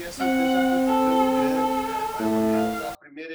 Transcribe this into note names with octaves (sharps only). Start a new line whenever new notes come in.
C4 F#5
A4
A4
A2
F5